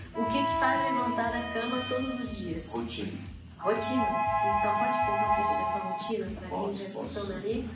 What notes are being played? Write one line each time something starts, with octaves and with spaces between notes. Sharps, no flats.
E4
D#5
E5 G#5 C6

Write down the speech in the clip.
O que te faz levantar da cama todos os dias? Rotina. Rotina. Então pode contar um pouco da sua rotina para quem está escutando ali?